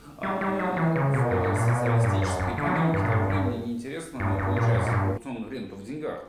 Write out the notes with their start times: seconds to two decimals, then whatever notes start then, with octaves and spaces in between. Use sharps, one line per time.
0.23 G3
0.41 G3
0.59 F#3
0.77 E3
0.96 C#3
1.14 B2
1.31 F#2
1.44 G2
1.56 A#2
1.68 B2
1.86 A#2
2.04 G2
2.22 F#2
2.40 F#2
2.58 D3
2.67 F#3
2.76 E3
2.94 G2
3.05 A#2
3.12 G2
3.30 G2
4.20 G2
4.39 G2
4.56 A#2
4.74 F#2
4.87 A#2
4.92 G2